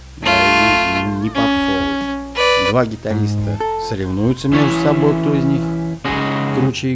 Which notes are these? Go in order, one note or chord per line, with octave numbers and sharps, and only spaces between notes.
A3 F4
C#4
B4 D5
G#2
A4
E3 C#4 E4 C#5
C#3 G#3 C#4 D#4 F#4 G#4